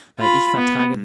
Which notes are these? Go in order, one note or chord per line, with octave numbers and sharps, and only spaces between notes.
F4 B5
B3